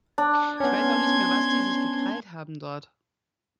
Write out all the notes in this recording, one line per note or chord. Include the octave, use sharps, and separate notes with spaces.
D4
B3 C#4 C6 G#6